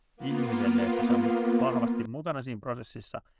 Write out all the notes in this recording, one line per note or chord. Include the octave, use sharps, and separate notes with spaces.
A#3 B3 F4